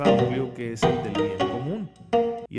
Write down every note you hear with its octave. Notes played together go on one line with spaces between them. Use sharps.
G3 A#3 D4 F4
B2
E3 B3 G4 A#4 B4
D#4 A#4
C#4 F#4
A#3